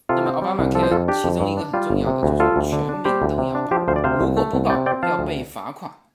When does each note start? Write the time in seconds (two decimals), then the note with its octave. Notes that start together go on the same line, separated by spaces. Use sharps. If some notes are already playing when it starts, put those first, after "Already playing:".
0.09 C3 F4 A4
0.26 C4
0.42 G3
0.59 C2
0.75 F3 A4
0.83 C5
0.91 F2 F4 A4
1.08 D4 G4
1.24 F2
1.41 G2
1.57 D4
1.73 G3 F4
1.90 G1
2.07 C3
2.23 D2
2.39 G3 F4 A4
2.56 D2
2.73 D3
2.89 D4
3.05 G3 G4 C5
3.22 D2
3.38 C3
3.55 D4
3.71 F3 G4 C5
3.88 D2 C5 F5
3.96 D5
4.04 C3 C5 F5
4.21 C2
4.37 A3
4.53 C2
4.70 C3 D5 G5
4.86 C4 D5 G5
5.03 F3 F5 A5
5.19 D2